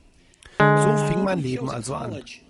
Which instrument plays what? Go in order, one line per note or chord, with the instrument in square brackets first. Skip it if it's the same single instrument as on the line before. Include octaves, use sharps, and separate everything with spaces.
[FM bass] D3 [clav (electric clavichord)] G#3